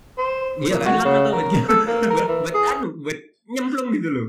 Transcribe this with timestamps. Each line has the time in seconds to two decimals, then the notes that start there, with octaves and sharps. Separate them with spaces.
0.18 C5
0.70 A#2
0.86 F#4
1.05 C#3
1.32 A#4
1.68 A4
1.87 A#3
2.10 A#4
2.28 E3
2.54 G#4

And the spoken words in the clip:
Iya kan? Hilang atau bet gimana? Bet, bet anu, bet nyemplung gitu loh.